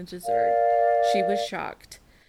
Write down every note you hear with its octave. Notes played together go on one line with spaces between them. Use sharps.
A#4 D5 F5